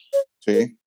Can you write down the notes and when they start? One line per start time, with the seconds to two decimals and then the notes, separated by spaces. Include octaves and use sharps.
0.13 C#5
0.54 A#4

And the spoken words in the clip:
Sí.